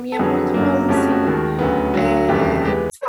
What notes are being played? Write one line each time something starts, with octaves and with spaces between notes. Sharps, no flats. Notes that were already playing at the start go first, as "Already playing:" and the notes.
A4
F2 D3 F#3 B3 G#4
F#1 F#2 D3 F#3 A#3
F2 C#3 F3 A3 C#4 G4
F#4
F#4
D#2 D#3 G#3
D2 C#3 F#3 B3
D2 D3 F#3
F1 D#2 C#3 E3 G3 G4
E3 G#3 B3 G4